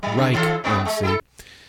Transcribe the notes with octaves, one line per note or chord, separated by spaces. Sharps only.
F#3
C#3
D#3 F4 A4
G#2 B3 C4
G#3
E4 G4 A4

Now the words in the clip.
Reich NC.